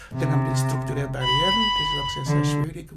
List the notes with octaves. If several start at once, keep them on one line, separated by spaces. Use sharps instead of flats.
C3
B5
D3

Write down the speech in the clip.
Dann haben die strukturelle Barrieren, das ist auch sehr, sehr schwierig.